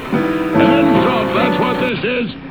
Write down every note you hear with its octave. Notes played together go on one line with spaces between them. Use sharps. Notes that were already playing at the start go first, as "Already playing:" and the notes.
D#3 G3 B3 E4
G2 E3 A3 C#4 E4
C#2 B2 G3 C4
F#3 B3 D4